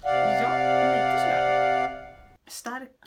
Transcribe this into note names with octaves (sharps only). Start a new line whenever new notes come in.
C3 D5 F5 F#5